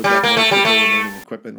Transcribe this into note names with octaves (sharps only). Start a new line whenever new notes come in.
G3
A#3
A3
G3
A3